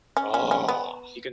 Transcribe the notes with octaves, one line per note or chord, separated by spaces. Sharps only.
C#4
C#4
C#4
B3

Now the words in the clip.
Oh, you can